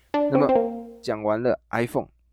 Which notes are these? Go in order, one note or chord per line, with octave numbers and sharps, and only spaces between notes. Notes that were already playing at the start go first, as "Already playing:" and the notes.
D4
C4
C4
A#3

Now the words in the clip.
那么 讲完了 iPhone。